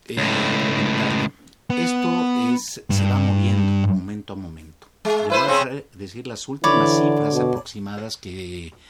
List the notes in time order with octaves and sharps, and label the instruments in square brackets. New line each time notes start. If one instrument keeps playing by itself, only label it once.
[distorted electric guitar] C#2 A2
B3
G2
[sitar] G#3
E4 B4 C5
C#3 C4 C#4
[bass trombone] D3 [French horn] E3 [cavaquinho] C#5 D5 B5
[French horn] B2